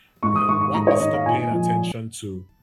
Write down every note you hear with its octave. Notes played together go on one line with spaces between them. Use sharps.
G#2 C#6
D#6
D#3 C#6
C#6
G#2 A#5
C#5
D#3 D#5
F5
A#2 G#5
F3